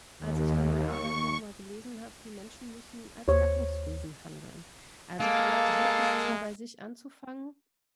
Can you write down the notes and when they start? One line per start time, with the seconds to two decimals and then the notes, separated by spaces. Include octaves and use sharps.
0.19 D#2
0.87 C#6
3.28 D#2 C5 C#5
5.20 G#3 A#3 A4 F5